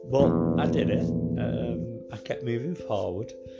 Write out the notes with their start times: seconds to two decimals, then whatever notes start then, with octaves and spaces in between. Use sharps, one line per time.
0.20 A#1 E2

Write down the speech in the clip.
but I did it. I kept moving forward.